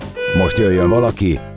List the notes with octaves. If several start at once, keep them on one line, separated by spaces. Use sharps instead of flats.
B4
F4